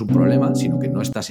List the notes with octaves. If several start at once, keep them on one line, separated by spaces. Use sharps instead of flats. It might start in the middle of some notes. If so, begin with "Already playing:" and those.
C3 G3 B3 C#4 D4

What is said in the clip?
un problema, sino que no estás